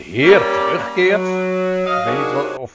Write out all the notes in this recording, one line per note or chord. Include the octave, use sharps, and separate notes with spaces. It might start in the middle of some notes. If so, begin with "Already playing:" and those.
G3 A#3 C#4
F#3
D#5 F5
D4 D#4 F#4 G#4 A#4 C#5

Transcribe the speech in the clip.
Heer terugkeert. Ik weet niet wat, of